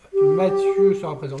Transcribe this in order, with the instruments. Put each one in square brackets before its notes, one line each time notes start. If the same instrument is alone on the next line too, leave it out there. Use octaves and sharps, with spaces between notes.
[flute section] G4